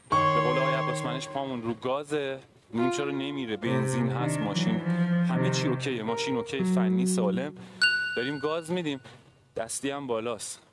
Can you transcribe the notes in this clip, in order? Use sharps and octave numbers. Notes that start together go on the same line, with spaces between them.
D#3 C#5 C6 C#6
F4
C3
D#3 D4
E3 F#3
F3
C3 D#3
A#4
F#3
F#6 F7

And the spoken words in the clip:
به قول آقای عباس منش پامون رو گازه. میگیم چرا نمیره؟ بنزین هست ماشین. همه چی اوکیه. ماشین اوکی فنی سالم. داریم گاز میدیم. دستی هم بالاست.